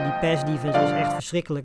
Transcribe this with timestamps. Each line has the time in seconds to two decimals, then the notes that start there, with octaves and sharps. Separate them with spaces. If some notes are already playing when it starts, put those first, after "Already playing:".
Already playing: C2 A#2 F3 D#5 G5
0.68 D#5
0.74 G2 D3 F3 D5 F5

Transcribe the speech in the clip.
Die pass defense is echt verschrikkelijk.